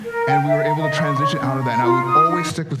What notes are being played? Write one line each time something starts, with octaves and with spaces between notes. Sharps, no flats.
A#4
G5
E5
A#5
D#5
C#6
C#5
C#4
A#5
F4
D#6
D#4